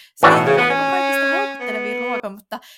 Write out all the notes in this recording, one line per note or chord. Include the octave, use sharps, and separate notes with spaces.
A2 C#3 E3 A3 D4 F#4
B2
C#3
B3
C#4
B3